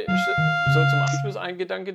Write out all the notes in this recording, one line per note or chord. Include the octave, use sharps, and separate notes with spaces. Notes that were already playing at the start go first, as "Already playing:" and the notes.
F#3 F5
D#3
C#3